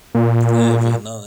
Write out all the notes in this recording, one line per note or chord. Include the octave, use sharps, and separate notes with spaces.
A#2